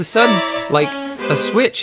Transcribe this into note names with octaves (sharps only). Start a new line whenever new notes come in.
E4 C#5 D5 E5 A#5
C#4
G#3 B3 G4 B4 C5